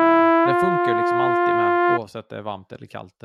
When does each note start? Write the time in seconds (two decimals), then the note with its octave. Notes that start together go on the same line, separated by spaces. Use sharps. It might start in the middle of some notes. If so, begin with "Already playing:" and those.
Already playing: E4
0.46 F4